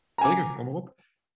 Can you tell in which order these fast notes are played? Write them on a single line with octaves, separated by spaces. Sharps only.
A#5 G#5 D6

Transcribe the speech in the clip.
Zeker, kom maar op.